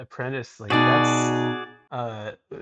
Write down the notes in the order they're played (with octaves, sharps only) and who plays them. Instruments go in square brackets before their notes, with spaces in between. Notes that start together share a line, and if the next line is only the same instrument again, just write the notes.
[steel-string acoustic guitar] B2 D#4 [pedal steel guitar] F#4 G#4 D5